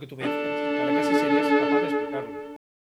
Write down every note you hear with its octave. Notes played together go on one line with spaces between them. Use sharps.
D4 A4